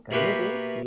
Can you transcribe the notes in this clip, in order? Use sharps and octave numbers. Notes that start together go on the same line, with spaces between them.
B2 A#3 E4 G4 B4 C6